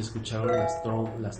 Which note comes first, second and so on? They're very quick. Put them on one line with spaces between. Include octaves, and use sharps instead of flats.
B4 F5 E5 G#5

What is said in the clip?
escucharon las, trom- las